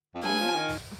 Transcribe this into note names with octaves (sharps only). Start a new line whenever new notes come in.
F2
G2 G#5
F3
D#3